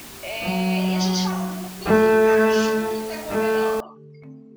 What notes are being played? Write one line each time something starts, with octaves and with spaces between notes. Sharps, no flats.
F#3
A3
A3